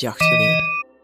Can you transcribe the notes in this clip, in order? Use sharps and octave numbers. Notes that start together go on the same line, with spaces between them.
E3 D#5 D6 D#7 E7